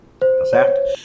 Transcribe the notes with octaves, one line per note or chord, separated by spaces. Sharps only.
C5
C#5